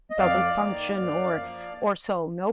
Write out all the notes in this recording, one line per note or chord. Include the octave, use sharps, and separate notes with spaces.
D#5
F2 D5 F5
D#3 A#3
F#2
F3 A#3